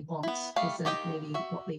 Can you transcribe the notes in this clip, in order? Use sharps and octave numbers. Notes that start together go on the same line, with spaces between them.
B3 E4
G3 A3 F5
D#3 G4 D#5 G5
F#4 E5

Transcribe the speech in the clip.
want isn't really what they